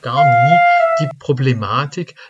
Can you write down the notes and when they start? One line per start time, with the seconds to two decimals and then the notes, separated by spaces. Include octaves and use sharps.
0.17 F5
0.48 F5
0.80 E5